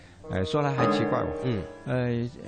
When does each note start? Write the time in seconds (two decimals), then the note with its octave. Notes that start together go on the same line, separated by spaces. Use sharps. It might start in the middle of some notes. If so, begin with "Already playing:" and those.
0.24 D#3
0.78 G#2 D3 C#5 G5 G#5 D#6